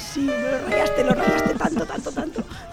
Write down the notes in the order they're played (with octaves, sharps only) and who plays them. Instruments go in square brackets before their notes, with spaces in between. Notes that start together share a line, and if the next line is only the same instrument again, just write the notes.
[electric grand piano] D5
[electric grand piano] G#4 [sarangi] D5 [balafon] D#5
[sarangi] D#4 [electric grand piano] G4 A#4 E5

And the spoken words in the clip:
sí, lo rayaste, lo rayaste tanto, tanto, tanto,